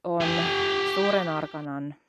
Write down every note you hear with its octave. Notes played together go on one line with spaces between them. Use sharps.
G4 G#5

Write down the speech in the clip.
on suuren arkanan